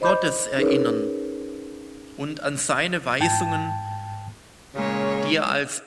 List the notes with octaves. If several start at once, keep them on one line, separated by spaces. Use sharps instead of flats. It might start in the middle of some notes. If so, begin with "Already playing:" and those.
C5 D#5 B5 D6 G6
C#4 D#4 G#4 A#4 B4 C#5
G#2 G5 A5
A#2 C#3 G#3 C#5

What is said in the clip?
Gottes erinnern und an seine Weisungen, die er als